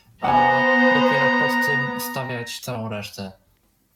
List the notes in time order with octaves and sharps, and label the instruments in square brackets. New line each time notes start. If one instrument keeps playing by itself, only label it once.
[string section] B3 [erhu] C5 [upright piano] F#5 G#5 [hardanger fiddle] A#5